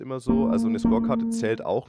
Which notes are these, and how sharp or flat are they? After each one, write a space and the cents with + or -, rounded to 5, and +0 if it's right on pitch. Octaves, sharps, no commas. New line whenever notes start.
A#3 -30
A#3 -35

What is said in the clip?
immer so, also eine Scorekarte zählt auch